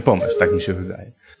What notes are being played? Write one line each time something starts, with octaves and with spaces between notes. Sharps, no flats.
D5
A#4
G#4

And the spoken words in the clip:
pomysł, tak mi się wydaje.